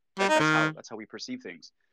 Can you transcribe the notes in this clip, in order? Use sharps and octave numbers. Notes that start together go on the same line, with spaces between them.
G3
D#4
D#3